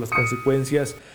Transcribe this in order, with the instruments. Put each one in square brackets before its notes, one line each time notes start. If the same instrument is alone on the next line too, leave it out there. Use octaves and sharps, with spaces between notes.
[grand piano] D#6 C#7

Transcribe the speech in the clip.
las consecuencias